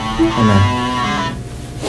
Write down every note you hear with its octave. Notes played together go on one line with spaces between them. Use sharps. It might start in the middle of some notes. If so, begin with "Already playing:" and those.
Already playing: A2
E4
C3
B2
D3
E3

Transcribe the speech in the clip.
Amen.